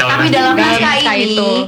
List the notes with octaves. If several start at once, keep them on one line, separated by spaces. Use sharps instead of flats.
D#4
E4
F4
E4
D#4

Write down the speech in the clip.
Tapi dalam naskah naskah ini itu.